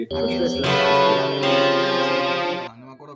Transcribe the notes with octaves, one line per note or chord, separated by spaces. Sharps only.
E2 G4 C#5
C#3 F3 F#3 A3 B4
F3 C4 C#4